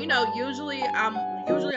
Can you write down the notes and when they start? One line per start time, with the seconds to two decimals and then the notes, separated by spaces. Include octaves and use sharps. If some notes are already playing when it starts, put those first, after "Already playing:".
Already playing: G2
0.17 A5
0.82 G#5
1.15 F#5
1.47 D#3 F#3 D#5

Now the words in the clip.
you know, usually I'm usually